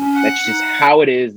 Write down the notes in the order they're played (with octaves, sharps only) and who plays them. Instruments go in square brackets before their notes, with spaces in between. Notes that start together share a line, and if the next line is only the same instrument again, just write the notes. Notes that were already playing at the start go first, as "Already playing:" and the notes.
Already playing: [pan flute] C#4
[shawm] F#5
[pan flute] D#4